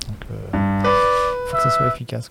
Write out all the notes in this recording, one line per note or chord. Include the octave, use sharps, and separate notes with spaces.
G2
B4 D5
E5